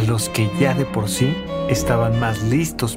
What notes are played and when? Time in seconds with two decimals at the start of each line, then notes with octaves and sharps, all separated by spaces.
0.18 F3 C5
0.51 F3
0.83 F#3
1.15 G3 B4
1.47 E3 C#5
1.80 F3 C#5
2.13 F3 D5